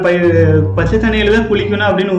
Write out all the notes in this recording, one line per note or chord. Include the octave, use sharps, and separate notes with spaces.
G2
B1
G2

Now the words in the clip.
பய பச்சை தண்ணியில தான் குளிக்கணும் அப்படின்னு